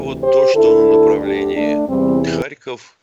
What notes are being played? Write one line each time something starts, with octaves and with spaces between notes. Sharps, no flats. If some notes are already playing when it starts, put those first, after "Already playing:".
Already playing: D2 C3 E3
G4 C5
D2 D3 E4 A4
D4 G4
A3 D4
E2 C3 E3 G3 C4